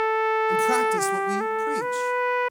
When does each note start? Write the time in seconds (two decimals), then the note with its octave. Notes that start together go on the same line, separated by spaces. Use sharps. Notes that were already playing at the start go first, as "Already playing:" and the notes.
Already playing: A4
0.99 G4
1.40 A4
1.82 B4